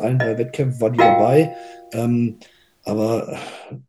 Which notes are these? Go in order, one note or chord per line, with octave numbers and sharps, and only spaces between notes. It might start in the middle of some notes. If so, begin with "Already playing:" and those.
D#5
F4 F#4 A#4 D#5 F5 G5